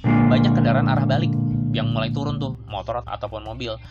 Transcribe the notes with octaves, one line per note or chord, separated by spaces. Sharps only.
A#2 D3 G#3 A#3